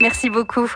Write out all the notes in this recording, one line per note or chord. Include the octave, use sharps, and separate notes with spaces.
E7